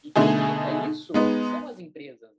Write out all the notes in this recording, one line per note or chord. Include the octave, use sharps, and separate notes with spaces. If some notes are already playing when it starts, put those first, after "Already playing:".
B2 D3 A3 D#4 G#4
G#3 B3 D#4